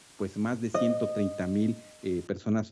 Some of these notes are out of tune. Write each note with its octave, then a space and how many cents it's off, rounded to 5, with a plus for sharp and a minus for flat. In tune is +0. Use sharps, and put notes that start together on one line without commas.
D#5 -15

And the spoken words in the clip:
pues más de 130 mil eh, personas